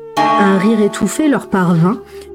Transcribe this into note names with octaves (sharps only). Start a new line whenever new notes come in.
A3 D4 D#5 G#5